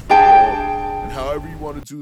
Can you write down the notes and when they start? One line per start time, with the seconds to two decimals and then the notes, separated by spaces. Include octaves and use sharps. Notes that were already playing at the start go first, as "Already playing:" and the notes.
0.09 D4 G#4 G5 A5